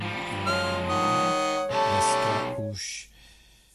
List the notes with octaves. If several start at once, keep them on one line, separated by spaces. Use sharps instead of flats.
F3 G3
F3 G#3 F4 C#5 F6
D#3 F#5 D#6
B1 G3 A3 C#4 A5